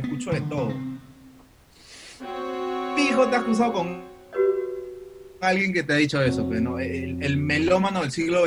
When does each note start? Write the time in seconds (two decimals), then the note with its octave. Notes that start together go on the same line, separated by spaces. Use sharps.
0.04 B3
0.32 D3
0.57 C3
0.69 C4
2.22 C4 F#4 C#5
4.33 F#4 G4 B4 C#5 D#5
6.25 F1 F2 A3 C4 F#4 C#5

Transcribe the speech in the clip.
escucho de todo. Fijo, te has cruzado con alguien que te ha dicho eso, pues, ¿no? El, el melómano del siglo